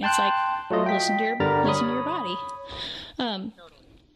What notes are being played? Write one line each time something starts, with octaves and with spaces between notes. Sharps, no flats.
G5 A5 C6 F#6 G6
F#3 A3 F4 D#5
G5 B6
G1 D3 G3 A#4 A#5 A6
C#5 B5 D#6